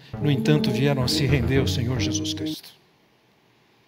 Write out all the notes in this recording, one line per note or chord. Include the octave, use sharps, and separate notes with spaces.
A2
G#3
A3
A3
F#2 A3
G#3
E2 A3
F2
F2
D#3
E3
F2
F2
F#2 D3
G2 D#3
D#3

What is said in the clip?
no entanto, vieram a se render ao Senhor Jesus Cristo.